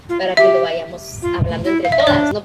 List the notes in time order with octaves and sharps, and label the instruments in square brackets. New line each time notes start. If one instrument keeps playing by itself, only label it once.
[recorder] F4
[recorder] G4 [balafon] E5
[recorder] F4
E4
[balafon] F5
E5
D5
[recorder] D4 [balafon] C#5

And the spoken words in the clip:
para que lo vayamos hablando entre todas, ¿no?